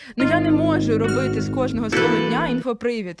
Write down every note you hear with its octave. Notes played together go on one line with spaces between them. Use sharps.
G#1 D#4 F4
F#4 F6
E3 A#3 D4 E4 F#4 A4 B4 G6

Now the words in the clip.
ну я не можу робити з кожного свого дня інфопривід.